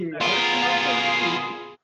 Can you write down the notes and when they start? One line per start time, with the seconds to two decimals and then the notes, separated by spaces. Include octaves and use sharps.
0.21 B2 F4 G#4 A#4